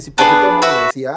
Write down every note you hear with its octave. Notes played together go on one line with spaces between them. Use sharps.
B3 D4 G#4 B4
F#4 B4 E5